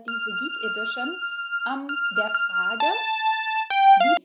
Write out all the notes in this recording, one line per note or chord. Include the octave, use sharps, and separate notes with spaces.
F6
F6
F6
A5
G5
F5